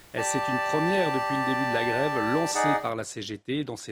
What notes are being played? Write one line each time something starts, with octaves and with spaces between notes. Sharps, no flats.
G4 D5 A5
D#4 G#4 D5 F#5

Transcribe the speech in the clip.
C'est une première depuis le début de la grève lancée par la CGT dans ses